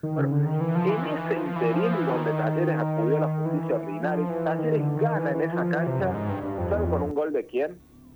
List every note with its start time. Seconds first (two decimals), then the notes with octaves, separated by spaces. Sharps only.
0.03 D#3
0.18 C#3
0.32 D3
0.46 D#3
0.61 E3
0.75 F3
0.89 E3
1.03 D#3
1.18 E3
1.36 F3
1.56 E3
1.74 F3
1.93 E3
2.13 D#3
3.45 E3
4.01 F3
4.29 E3
4.58 D#3
4.77 D3
4.97 D#3
5.16 E3
5.35 E3
5.53 F3
5.72 E3
5.87 C3
6.00 F#2
6.14 G#2
6.29 G2
6.43 G2
6.58 F2
6.71 E2
6.86 F2